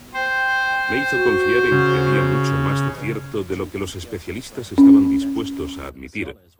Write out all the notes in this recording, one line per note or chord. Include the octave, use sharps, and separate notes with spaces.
C5 G5
F#4
C#3
C#4